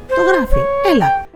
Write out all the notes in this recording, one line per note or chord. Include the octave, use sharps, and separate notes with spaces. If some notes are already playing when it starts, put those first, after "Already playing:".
C5
C#5
G5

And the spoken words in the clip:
Το γράφει. Έλα,